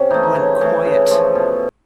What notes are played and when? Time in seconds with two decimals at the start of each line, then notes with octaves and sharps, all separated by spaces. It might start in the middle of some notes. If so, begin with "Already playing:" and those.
Already playing: C3 C#4
0.10 E3 A3 D#4
0.23 D#4
0.35 C#3 D#4
0.61 E3 A3
0.85 C#3
1.11 F3 A3
1.35 B2